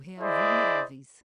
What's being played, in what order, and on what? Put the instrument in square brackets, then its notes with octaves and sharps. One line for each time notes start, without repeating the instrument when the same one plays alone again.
[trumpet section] E4 G#4 C5 D5 D#5